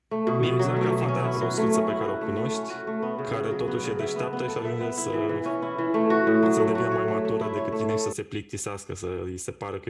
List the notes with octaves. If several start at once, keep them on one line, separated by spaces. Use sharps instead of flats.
A3
B2
B2
F#3
A3
B2
C#4
E4
F#3
A3
C#4
E4
F#4
A3
A3
C#4
F#4
A3
B3
C#3
C#3
F#3
B3
C#3
E5
B3
B3
A4
E5
B3
E4
E3
E3
C#4
E4
E3
A3
F#4
A2
F#3
A3
F#4
C#5
A3
A3
E4
C#5
A3
A4